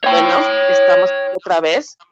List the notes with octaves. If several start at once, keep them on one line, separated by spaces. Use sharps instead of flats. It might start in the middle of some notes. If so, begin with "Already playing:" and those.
C#5 G5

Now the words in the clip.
Bueno, estamos otra vez.